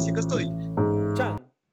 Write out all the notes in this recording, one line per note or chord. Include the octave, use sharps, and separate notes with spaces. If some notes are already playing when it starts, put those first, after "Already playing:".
Already playing: A1 F3
A1
G#2